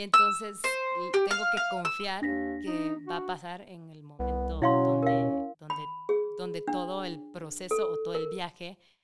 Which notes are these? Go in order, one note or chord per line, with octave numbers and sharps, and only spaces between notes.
E6
C5
G4
F5
F5
E6
D#2 D4 A#6 B6
D#4
F#4
C2 B3
B2 F#3 C#4 E4 F5 C6
D#2 A#4 F5
B5
G#4
D4
A4
A#4